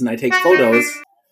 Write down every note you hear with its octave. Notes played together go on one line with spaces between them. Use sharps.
F#4
D#4
D4